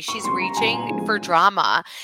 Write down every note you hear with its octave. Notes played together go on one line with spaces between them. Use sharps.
C#6
C#3 G3 C6
A#5
A#2 G3 G#5
C#3 F3 G#3